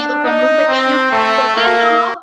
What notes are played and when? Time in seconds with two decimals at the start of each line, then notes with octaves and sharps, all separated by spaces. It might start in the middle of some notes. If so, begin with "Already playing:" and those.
Already playing: D4
0.24 D#4
0.68 C4
1.12 A3
1.56 A#3